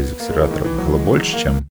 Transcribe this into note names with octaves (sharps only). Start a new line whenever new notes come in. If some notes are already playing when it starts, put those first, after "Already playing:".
Already playing: B3
A#3
G#3
E3
D#3
E3
F#3
G#3
G#3
A#3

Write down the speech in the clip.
из акселераторов, было больше, чем